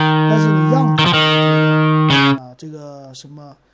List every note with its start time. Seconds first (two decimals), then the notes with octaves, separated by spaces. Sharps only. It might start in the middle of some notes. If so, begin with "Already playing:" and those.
Already playing: D#3
0.99 D#3
1.06 F3
1.14 D#3
2.10 C#3